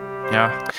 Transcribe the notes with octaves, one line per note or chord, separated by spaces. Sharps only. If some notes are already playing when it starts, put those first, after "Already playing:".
Already playing: C3 G3
C5